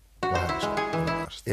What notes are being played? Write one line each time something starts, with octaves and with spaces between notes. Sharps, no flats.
F#4
C5
E4
G#3
G#4
E3
E4